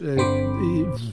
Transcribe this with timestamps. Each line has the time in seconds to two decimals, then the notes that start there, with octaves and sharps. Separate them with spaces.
0.16 G1 D3 C4 C5 B5 D6